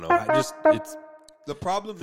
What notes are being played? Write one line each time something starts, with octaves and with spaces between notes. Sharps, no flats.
F4
D#4
D#4